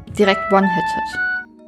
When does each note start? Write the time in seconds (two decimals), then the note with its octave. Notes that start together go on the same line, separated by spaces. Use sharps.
0.23 E5
0.62 A5
1.13 F#5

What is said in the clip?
direkt one-hittet.